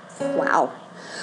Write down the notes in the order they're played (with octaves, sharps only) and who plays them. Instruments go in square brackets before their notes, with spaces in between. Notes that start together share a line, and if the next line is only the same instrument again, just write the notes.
[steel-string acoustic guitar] E2 E3 C#4